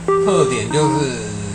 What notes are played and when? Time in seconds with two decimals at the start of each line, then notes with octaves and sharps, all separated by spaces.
0.08 G4
0.71 D#4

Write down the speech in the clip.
特点就是，